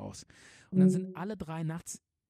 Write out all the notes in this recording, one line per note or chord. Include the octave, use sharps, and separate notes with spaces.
F#3